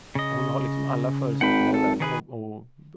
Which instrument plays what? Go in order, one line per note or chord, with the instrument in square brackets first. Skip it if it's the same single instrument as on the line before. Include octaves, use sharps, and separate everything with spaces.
[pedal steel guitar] C#3 D#5
[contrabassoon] G#1 [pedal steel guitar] F#5 G5 B5
[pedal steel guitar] A4
D#3 G#4 B4